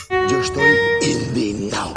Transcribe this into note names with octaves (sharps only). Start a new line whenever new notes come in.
F#4
A#4